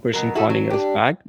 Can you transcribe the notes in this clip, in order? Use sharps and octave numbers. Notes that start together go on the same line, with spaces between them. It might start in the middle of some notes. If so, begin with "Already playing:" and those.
B2 F#3 A#4
E4 F#4 G#4 A4
F#3
D4 G4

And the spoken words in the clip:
person calling us back,